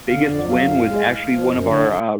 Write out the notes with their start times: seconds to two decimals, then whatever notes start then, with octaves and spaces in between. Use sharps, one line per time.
0.08 D3 F5
0.24 F2
0.29 D5
0.38 F#3
0.50 F5
0.55 F2
0.70 A2
0.85 G#3
1.01 A2
1.16 A2
1.31 F3
1.47 F#2
1.63 D3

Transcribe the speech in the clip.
biggest win was actually one of our